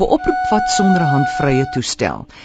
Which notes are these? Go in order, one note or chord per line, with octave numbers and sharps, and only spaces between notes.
F#5